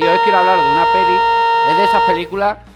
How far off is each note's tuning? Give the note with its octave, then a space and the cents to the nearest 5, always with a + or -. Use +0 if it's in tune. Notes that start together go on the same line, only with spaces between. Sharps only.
A#4 -15